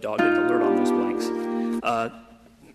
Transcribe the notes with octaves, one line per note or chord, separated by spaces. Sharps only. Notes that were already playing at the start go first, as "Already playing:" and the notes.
D#4 F4
B3 D4 G4
A#3 G4